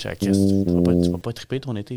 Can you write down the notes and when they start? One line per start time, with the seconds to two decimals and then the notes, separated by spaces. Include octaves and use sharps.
0.22 G2
0.66 F2